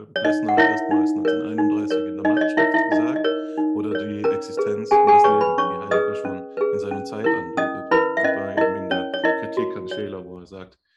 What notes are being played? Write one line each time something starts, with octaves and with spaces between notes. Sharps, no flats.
C#5
D#4 D#5
F#5
E4 A#4 C#5 E5
D#4
A#4 C#5
D#4
A#4 C#5
D#4 D#5
C#5
D#5
E4 A#4 C#5 E5
E4 E5
D#4 D#5
D#5
A#4 C#5
D#4
A#4 C#5
C#4 A#4 A#5
G#4 B4
C#4 G#4 G#5
G#4 G#5
G#4 B4 C#5 C#6
B4 B5
C#4 C#5 C#6
G#4 B4 D#5 D#6
C#4
G#4 B4
C#4
E4 A#4
C#4 D#5 D#6
E4 A#4 B4 B5
E5
C#4 D#5
E4 A#4 D#5
C#4 C#5
C#5
E4 A#4 D#5
F#4
C#5